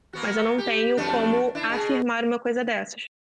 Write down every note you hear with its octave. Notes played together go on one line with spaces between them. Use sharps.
A#3 B3 F#4
G4
F2 A3 D4
D4 E4
B2 G#4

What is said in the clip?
Mas eu não tenho como afirmar uma coisa dessas.